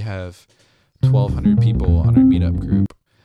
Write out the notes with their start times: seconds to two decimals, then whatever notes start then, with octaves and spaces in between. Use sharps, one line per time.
1.03 C3
1.28 D1
1.45 G#3
1.57 A#2
1.74 B1
1.87 E2
2.04 A#2
2.16 C4
2.34 F2
2.55 F#1
2.72 G2